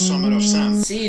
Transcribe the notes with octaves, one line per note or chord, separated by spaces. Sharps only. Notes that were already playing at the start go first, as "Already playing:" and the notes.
Already playing: F#3
G#3